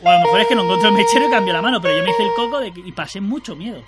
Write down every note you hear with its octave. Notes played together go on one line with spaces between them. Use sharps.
F5
A#4
C#5
A#4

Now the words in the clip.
O a lo mejor es que no encontró el mechero y cambió la mano, pero yo me hice el coco y pasé mucho miedo.